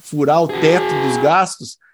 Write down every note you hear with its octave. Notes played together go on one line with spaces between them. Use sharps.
F#4 G#4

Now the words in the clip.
Furar o teto dos gastos